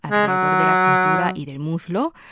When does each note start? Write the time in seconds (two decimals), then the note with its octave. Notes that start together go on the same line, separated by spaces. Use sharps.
0.11 G#3
0.27 F#3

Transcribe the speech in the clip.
alrededor de la cintura y del muslo,